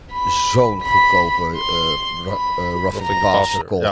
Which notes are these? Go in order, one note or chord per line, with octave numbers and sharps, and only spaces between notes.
B5
B5
C6
B5
A#5